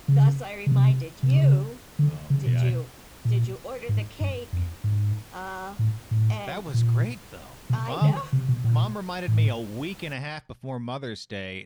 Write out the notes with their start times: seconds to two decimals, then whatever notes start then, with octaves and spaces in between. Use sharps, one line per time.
0.08 C#3
0.66 C#3
0.72 C3
1.23 C3
1.35 C#3
1.99 D3
2.30 C#3
2.46 B2
3.25 A#2
3.89 G#2
4.20 G2
4.53 F2
4.84 G#2
5.79 A2
6.11 A2
6.74 A#2
7.70 B2
8.01 D3
8.33 C3
8.48 B2
8.64 A#2
9.28 A2